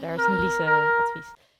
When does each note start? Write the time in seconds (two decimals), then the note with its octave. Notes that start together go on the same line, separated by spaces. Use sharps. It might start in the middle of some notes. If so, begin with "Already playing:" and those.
0.18 A#4
0.66 A#4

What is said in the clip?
Daar is een Lise advies.